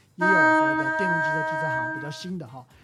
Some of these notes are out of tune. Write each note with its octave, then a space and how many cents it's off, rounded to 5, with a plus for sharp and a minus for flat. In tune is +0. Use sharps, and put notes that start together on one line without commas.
D#4 +15
D#4 +25